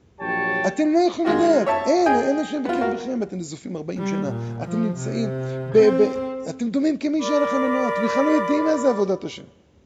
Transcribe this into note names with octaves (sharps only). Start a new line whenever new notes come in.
A#1 F#3 G4 C#5 G5 A5
D#3 G#3 F4 F#4
C#5 E5 A5
G#4 D#5 G5 G#5
B3 F4
F#4 A#4 F5
G3
A#2
F3
C3
C4
A#4 D5 B5 D6